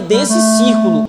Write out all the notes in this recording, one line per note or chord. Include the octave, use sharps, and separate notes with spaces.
G3
A3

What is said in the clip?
desse círculo